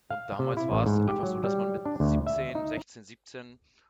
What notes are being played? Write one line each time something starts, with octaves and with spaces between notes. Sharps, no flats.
F5
C3
E4
A1
G#2
G4
F#3
G3
D4
D2
E5
D#4